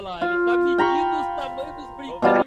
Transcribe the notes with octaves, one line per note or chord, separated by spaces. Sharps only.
F4
G5 A#5 B5 C#6
B2 G3 F4